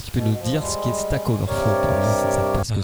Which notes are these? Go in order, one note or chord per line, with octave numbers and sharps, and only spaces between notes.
B2
F3
G3 G#3
G2 C3 G4 A#4 C#5 D5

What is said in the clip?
que tu peux nous dire ce qu'est Stack Overflow pour les gens qui ne savent pas ce que Ah.